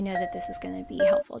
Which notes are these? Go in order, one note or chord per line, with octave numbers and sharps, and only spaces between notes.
F5
D5